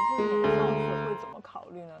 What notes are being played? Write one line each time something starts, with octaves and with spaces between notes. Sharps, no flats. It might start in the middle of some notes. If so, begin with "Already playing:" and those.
Already playing: A#5 C6
G#3
D2